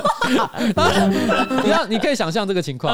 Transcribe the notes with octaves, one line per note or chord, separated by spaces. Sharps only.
F#2
G3
D#4
E6
C4
G#3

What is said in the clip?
话。你要，你可以想象这个情况。